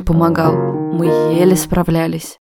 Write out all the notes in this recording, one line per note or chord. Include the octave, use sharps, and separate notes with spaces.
F#2
C#3 F#3 A#3 F4
D#3
A#3 F4 A#4 D#5
D#3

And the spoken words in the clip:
помогал. Мы еле справлялись.